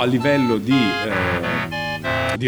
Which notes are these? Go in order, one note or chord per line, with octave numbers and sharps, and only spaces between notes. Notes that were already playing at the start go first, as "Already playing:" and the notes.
A5 E6
G#4 F5 G#5 C6 F6 G#6
F2 A2 E3 F#3
B2 F#3 A3 B3
D5 G#5 C6
F2 A#2 C4 C5 E5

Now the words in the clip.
a livello di, ehm, di